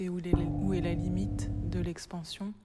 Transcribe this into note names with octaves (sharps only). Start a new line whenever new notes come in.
D1 G1 D4